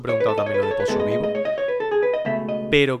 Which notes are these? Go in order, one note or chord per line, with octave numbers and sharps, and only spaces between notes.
C#5
B4
A4
D#5
C#5
B4
A4
C#5
B4
A2 G#3 B3 A4
D#5
D#5
D#5
C#5
D#5
C#5
B4
A4
G#4
B4
D#5
C#2 B2 A3 E5
D#5